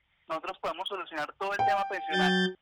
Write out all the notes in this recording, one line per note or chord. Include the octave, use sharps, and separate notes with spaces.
G5
F#3 G6 A6